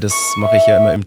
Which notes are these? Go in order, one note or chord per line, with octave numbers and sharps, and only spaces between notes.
C#6
E5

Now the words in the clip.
das mache ich ja immer im